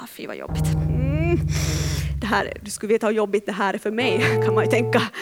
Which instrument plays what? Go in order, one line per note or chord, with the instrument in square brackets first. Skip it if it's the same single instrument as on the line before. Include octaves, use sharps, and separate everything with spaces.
[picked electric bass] F#1 C#2 D#3
[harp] A#2 A3 A4 F#5 A5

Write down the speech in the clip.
fy vad jobbigt. Mm. Det här, du skulle veta hur jobbigt det här är för mig, kan man ju tänka.